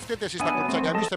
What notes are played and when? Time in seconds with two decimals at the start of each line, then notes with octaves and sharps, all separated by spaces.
0.40 B3 D4 E5 G#5
0.54 F#3
0.69 A3 C4
0.82 D#3 F3
0.95 A4 D#5 A5